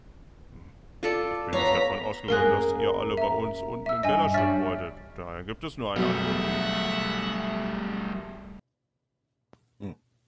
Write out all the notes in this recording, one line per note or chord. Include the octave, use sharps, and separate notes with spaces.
F4 A4 D5
B3 C#5 F5 A#5 B6
F#2 A#3 G#4 A#4 F#6
E5 A#5
E5 E6
G2 D#5 G#5
G3 C#5 E5 F6 A6
B1 G3 A3 E5 F#5